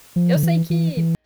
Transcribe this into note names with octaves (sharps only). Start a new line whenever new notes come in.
F3
D3
E3
E3
E3